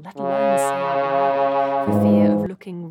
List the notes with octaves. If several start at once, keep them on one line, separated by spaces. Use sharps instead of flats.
C#3
G#2 E3